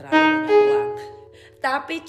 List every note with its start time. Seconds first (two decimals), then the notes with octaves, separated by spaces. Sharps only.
0.12 D#4
0.48 G#4